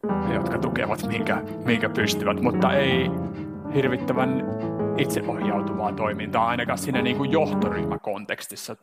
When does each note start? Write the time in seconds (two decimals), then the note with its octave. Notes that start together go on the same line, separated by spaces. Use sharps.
0.03 G#3
0.09 E2 G3
0.25 C#3 E3
0.40 E2 F3
0.56 C#3 E3
0.72 G2
0.87 D#3
1.03 G2 A#3
1.19 D#3 A3
1.34 G#2
1.50 E3
1.66 G#2 A#3
1.81 E3
1.97 F#2 G#3
2.12 D#3
2.29 F#2
2.44 D#3
2.54 F#3
2.59 F2 G3
2.76 C#3 E3
2.91 F2
3.06 C#3 E3
3.22 G#2
3.38 D#3
3.54 G#2
3.65 D#3 D4
3.75 C#4
3.85 G2 C#4
4.00 D#3 B3
4.16 G2 A3
4.32 D#3
4.48 A2
4.63 E3
4.78 A2 G#3
4.94 E3
5.10 G#2
5.26 E3
5.41 G#2 G3
5.57 E3
5.72 F#2
5.89 D3
6.04 F#2
6.20 D3
6.36 F#2
6.51 D3
6.67 F#2
6.82 D3
6.93 G3
6.98 G2 G#3
7.14 D3
7.29 G2
7.45 D3
7.53 G3
7.60 E2 G#3
7.76 C#3 E3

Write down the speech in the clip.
jotka tukevat minkä, minkä pystyvät, mutta ei hirvittävän itseohjautuvaa toimintaa ainakaan siinä niin kuin johtoryhmäkontekstissa.